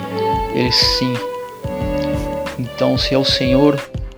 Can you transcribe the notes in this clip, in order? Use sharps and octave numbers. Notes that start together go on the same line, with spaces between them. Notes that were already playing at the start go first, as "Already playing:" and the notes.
Already playing: G#2 F#3 C#4
A4
B4
D2 D3 F#3 B3 D4 C#5
D5
C#5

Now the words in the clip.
Ele sim. Então, se é o Senhor,